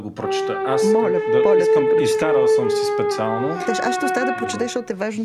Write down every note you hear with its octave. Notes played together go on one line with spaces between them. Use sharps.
G4
A4
A4
A4
G#4
G4
F#4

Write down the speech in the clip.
го прочета. Аз моля, да, моля искам, да изкарал съм си специално. Аз ще оставя да прочетеш, защото е важно